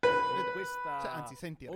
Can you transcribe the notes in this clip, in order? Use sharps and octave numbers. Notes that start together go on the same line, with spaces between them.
B4